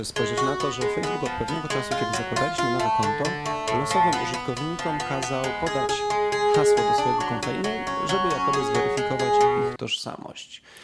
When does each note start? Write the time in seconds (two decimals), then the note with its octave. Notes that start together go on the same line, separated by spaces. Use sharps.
0.16 G#3
0.37 F#4
0.60 B3
0.81 G#3
1.03 B3
1.26 F3
1.48 B3
1.70 G#3
1.91 F4
2.13 F#3
2.36 F4
2.58 F4
2.79 A3
3.03 D3
3.25 D3
3.46 A3
3.68 A2
3.91 F3
4.13 B3
4.34 B3
4.57 B3
4.79 F3
5.00 B3
5.23 B3
5.44 G#3
5.67 G#4
5.89 G#4
6.10 G#3
6.32 G#4
6.54 G#3
6.77 G#4
6.98 D4
7.20 F#3
7.43 F#3
7.64 F#3
7.87 C#4
8.09 F#3
8.30 C#4
8.53 G#4
8.75 F#3
8.97 G#3
9.19 G#4
9.41 B2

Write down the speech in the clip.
spojrzeć na to, że Facebook od pewnego czasu, kiedy zakładaliśmy nowe konto, losowym użytkownikom kazał podać hasło do swojego konta e-mail, żeby jakoby zweryfikować ich tożsamość.